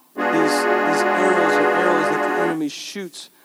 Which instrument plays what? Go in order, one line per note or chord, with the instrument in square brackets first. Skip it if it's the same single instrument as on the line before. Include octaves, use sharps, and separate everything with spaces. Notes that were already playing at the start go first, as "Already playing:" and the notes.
[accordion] G#3 B3 D4 F4 F#4 G#4